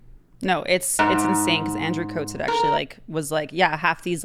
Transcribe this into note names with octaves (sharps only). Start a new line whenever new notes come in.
G#2
A#4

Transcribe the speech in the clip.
No, it's it's insane because Andrew Coates had actually like was like, yeah, half these